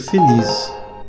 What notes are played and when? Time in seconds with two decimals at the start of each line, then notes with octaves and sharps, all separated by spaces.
0.08 A#5
0.18 G#5
0.28 G#4
0.39 C5
0.49 A#5